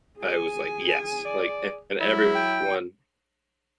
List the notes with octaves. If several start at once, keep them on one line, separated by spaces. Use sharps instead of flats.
G#4 G#5
D5
F#3 E4
G5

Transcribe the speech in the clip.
i was like yes like and, and everyone